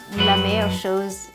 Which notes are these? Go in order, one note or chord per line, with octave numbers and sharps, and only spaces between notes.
F#2 F#3 B4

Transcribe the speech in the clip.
la meilleure chose,